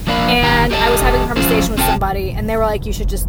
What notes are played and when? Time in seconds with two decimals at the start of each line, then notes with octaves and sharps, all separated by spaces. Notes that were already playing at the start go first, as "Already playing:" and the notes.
0.07 F3 A#3 D4 F5 B5
0.42 D#3 G4 A#5
0.71 G4 A4 D#5 G5 A5
1.36 F3 C#4 F4 G#4 C5
1.77 C4 F4 A4 C5 G5 A5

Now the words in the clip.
And I was having a conversation with somebody and they were like, you should just